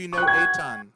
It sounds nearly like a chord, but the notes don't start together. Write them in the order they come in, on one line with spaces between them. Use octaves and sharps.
C#6 F#6 G5 G#6 F#5